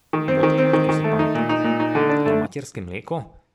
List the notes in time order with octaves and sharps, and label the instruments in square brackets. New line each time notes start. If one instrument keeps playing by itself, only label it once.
[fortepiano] D#3
C4
D#3
C4
D#3
D#3
A3
D#4
A#2
D#4
A#2
D#4
D3
D4
A3